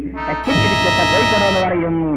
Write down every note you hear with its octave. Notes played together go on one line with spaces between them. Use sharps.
A3 D#4
G1 A#2 D#5 E5 G#5 A#5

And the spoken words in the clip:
എത്തിപ്പിടിച്ചിട്ട് പോയിക്കടോ എന്ന് പറയും.